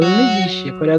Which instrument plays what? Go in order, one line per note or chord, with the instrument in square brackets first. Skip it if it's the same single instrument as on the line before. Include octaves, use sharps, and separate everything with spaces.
[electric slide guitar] F#3 [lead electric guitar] F#4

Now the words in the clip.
não existe. A Coreia